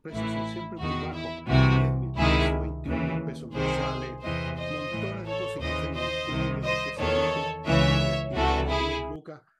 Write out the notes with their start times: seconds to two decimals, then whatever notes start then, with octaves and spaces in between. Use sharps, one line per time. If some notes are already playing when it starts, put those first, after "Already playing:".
0.11 A1 A2 E3 E4
0.80 E2 D#3 F#4
1.14 E4
1.48 C2 C3 E3 F#4
2.17 C#2 C3 D#3 E4 G#4
2.85 D#2 C#3 E3
3.54 C2 C3 D#3 G#4 C5
4.23 E2 C3 E3 C5 D#5
4.57 C5 D#5
4.91 A1 A2 E3
5.26 A4 C#5
5.60 D#2 C#3 E3 C5 D#5
5.94 C5 D#5
6.29 C2 C3 D#3
6.63 C5 D#5
6.97 E2 D#3 A4 C#5
7.66 C#2 C#3 E3 C#5 E5
8.34 C#2 C3 E3 F#4 A4
8.69 E4 G#4